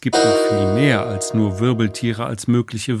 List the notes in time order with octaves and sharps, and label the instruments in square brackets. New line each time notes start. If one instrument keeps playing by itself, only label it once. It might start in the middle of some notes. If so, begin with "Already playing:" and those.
[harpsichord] D#4 E4 F#4 A#4 C5